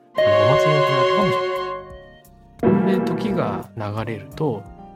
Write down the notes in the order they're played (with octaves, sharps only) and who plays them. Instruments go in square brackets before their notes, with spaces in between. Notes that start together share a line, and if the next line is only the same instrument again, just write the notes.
[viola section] F#4 C#5 C6 [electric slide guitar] D#5
[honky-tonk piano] B2 E3 F#3 G3 A3 A#3